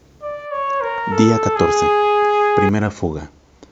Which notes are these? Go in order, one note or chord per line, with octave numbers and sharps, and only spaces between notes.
D5
C#5
A#4
A4
G#4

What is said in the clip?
Día 14. Primera fuga.